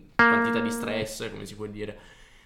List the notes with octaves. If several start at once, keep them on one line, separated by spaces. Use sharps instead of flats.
A#3